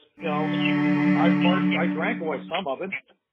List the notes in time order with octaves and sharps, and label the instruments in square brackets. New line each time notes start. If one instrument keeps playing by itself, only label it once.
[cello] D3 F#3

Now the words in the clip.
you know, I parsed, I drank away some of it.